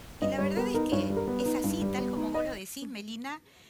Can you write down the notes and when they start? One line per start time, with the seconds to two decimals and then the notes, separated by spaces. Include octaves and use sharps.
0.22 G2 D#5
0.39 G3 C#5
0.56 B3 A#4
0.74 D#4 A#4
0.92 G2 C#5
1.10 G3
1.16 A#4
1.27 B3
1.40 B4
1.45 D#4
1.64 G2
1.81 G3
1.98 B3
2.17 D#4
2.34 D#5